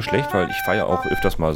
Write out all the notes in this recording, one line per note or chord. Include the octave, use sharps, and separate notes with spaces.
D4
F#4
G5
C4
G5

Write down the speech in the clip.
schlecht, weil ich fahre ja auch öfters mal